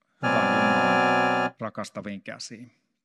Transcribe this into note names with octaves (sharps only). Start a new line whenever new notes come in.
B2 F#3 C4 D5 G#5 F6